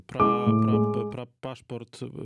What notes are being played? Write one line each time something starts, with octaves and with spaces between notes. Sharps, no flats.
G#3 D6
A2
G#3